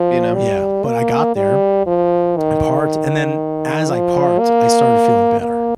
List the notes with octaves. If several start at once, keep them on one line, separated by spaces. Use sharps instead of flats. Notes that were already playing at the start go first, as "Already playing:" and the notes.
Already playing: F3
G3
A#3
G3
F3
D#3
F3
A#3
A#3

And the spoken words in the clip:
You know. Yeah, but I got there, I parked, and then as I parked, I started feeling better.